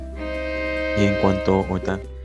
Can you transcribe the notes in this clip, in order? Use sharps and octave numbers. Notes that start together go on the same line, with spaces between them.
D#4 C5